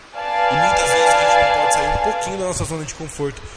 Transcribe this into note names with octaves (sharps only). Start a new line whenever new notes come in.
B4 D5 F5 G#5 A5